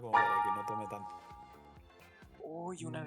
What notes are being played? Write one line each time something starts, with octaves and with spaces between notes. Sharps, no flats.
G#5 A#5 D6 F6 A6 A#6